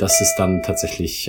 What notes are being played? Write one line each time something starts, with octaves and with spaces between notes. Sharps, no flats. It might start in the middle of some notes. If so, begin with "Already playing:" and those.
E5 D7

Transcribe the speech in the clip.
das ist dann tatsächlich